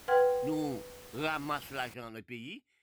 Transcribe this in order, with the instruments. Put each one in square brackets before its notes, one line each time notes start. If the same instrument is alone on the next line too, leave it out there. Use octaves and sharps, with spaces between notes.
[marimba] B4 F#5 G5 C6 F6 G#6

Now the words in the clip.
nous ramassons l'argent dans le pays,